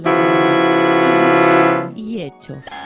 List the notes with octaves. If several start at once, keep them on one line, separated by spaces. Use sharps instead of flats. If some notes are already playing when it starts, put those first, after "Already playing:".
C#3 F3 B3 E4 F#4